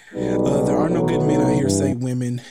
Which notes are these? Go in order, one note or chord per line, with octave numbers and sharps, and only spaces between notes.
B1 B2 G3 B3 D#4
B1 A2 F#3 B3 D#4
G2 E3